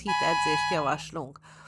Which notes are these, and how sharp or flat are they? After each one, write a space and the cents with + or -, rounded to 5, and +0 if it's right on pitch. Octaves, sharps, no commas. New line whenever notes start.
G#5 +15 B5 +0